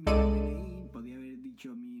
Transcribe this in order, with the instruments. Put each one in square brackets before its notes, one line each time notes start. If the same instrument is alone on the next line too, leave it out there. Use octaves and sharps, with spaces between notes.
[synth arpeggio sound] C2 G#3 A4 D5 D#7